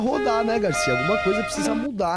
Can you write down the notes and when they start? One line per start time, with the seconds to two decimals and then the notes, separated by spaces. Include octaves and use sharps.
0.13 G#4
0.69 D#5 F5
1.54 D4 D#4